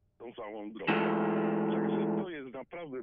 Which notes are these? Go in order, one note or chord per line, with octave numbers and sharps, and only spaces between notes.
E3 G#3 A3 F4